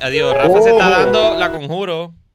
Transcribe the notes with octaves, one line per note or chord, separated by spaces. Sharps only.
A#4
B4
G#4 C#5
A#4
G#4
F#4 B4
E4